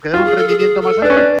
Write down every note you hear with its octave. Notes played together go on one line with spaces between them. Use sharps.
F4 F#4
G#4
A4
G#4
G#4
A4
D4 B4
C#4
D4